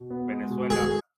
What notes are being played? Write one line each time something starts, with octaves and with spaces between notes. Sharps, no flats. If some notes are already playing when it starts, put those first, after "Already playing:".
Already playing: B2
B3
G#3
B2
F#4 G#4